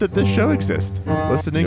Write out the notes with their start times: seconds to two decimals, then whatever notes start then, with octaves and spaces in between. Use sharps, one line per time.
0.11 G2
1.07 D#3